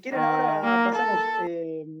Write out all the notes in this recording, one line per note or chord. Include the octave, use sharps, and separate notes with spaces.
D#3
A#3
A4